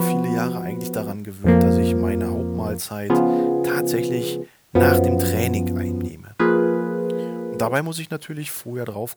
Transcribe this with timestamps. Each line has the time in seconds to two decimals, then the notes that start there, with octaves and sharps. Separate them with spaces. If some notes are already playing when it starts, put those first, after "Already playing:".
Already playing: F3 B3 F#4 B4
1.44 F2 F3 A#3
3.10 C#3 F3 B3 F4 G#4
4.75 F#2 F3 B3
6.39 F3 A#3 F4 G#4 B4